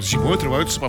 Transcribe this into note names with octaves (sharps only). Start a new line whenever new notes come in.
D1 D2 G2 A4 D6